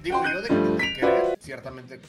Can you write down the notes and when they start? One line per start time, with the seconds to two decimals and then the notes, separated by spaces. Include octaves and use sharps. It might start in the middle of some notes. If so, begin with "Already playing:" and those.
0.10 F#4 G5 C6
0.24 F#6 G6 D#7
0.49 G2 F3 G3 A3
0.79 B6 D7 F7
1.02 F4 F#4 B4 C5 D5 E5